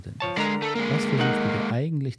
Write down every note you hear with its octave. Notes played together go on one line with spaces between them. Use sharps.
F3 C#5 A5
B1 D3 G#3 A#4 A#5
A3
G#3 A#3
D#3 D#4 F#5